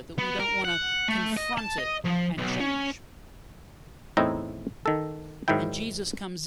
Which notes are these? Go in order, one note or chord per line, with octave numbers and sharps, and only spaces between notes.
B3
A#4
F#5
A3
D#5
A5
D#5
F3
B1
C#4
E2 A2 C4 D#4 E4 A#5
D#3 A4
G#2 D#3 F#3 E4 G5